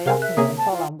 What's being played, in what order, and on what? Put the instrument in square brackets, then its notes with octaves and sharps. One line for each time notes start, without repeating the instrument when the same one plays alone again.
[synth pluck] C3 F5 [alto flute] C4 [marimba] G#4 A#4 G#5
[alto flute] E5 [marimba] F#6
[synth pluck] C3 A#3 G#4 [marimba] C#5 A#5 D#6
[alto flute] A5
F4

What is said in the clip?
yapmıyorum falan.